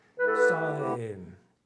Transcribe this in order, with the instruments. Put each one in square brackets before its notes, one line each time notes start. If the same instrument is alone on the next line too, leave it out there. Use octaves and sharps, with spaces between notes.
[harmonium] D3 A3 E4 G4 [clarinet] B4
[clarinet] A4
B4
[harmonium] D3 A3 E4 G4